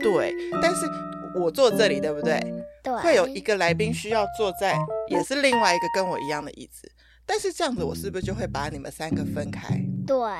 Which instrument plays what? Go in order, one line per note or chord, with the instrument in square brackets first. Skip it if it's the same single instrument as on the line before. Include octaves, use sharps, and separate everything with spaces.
[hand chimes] F4 B6
[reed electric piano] E3 F#3 D4 [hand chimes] E5 D#6 E6
[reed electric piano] D#3 G3 C#4 [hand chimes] D5
[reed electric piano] F3 A#3
F2 E3
C2 F5
D#3 D#5 A#5 C6
A4 E5
D4 F4 B4 A5
[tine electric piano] A#5
[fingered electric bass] E2
C2 G#2
F#1 G#2 F3 C#4
G2 A#2 C#3 F#3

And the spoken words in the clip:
对，但是我坐这里，对不对？对，会有一个来宾需要坐在，也是另外一个跟我一样的椅子，但是这样子我是不是就会把你们三个分开？对。